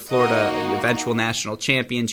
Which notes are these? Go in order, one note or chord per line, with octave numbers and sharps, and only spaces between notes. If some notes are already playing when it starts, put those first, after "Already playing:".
A#3 D#4 F#4 D#5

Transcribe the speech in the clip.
Florida, eventual national champions.